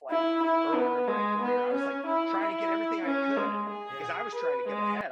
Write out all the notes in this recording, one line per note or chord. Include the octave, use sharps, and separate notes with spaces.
E4
E4
B3
G#3
B3
C#4
E4
E4
C#4
G#3
G#4
B4
G#3